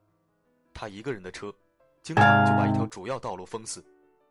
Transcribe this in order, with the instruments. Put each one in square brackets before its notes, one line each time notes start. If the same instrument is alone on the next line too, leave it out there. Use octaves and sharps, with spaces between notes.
[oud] D#2 G#2 C3 [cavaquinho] F5 G#5